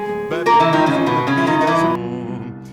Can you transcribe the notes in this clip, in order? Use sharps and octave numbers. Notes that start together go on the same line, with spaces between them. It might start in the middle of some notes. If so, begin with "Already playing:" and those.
Already playing: G#3 G#4
A#3 A#4
E3 E4
D#3 D#4
C#3 C#4
B2 B3
C#3 C#4
E4
D#3 D#4
D#4
E3 E4